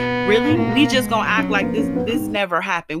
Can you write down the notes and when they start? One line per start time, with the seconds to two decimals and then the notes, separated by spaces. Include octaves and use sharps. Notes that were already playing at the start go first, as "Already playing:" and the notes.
Already playing: B2 B3
0.49 A#2
0.57 B2 A#3
0.92 G#3
1.26 F#3
1.37 C#4
1.50 B3
1.61 F3 A#3
1.78 C#4
1.96 G#2 B3
2.13 D#3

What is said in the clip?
really? We just gonna act like this this never happened.